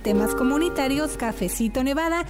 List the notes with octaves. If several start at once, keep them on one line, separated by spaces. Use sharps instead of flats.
C#4 G4 A#4